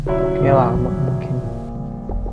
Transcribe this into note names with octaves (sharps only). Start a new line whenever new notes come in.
F#3 C#4 E4